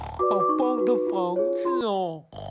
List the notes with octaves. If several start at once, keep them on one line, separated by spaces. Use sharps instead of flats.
F#4 B4 D5 D6
D6
D#4 C#6
F#4 B4
F4
G#4 C#5
F4 C6